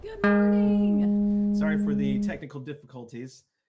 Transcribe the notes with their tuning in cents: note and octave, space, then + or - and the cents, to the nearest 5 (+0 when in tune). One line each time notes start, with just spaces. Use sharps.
G#3 -20